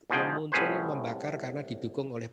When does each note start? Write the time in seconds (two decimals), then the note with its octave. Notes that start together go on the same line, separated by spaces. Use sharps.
0.10 E2 G#2 B2 F3 G#4 G5
0.52 C2 A2 C#4 G#4 B4 C5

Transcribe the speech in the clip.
memuncul membakar karena didukung oleh